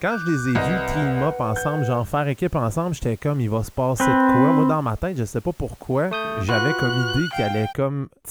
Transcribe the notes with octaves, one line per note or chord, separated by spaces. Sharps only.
D6 F#6 G6
C2 B4 D#5 F#5
G6
C4 B4
A3 D#6 G6
F4 F#4 B4 F#6
F5 G5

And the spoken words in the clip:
Quand je les ai vus team up ensemble, genre faire équipe ensemble, j'étais comme, il va se passer de quoi? Moi, dans ma tête, je sais pas pourquoi, j'avais comme idée qu'il allait comme, tu